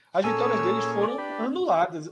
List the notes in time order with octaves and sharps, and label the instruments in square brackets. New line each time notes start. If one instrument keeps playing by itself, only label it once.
[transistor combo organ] A#2 C#4 G#4 [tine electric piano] A4 G#5 [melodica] C#5 E6
[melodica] D5
[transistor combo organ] D4 G4 B4